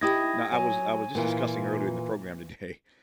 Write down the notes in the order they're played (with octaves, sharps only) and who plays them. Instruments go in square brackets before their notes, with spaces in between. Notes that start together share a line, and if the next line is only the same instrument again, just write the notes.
[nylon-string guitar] D#4 E4 G4 [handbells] D#6 G#6 A#6
[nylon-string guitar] F#3 [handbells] G#5
[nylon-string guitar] A#2 E3 F4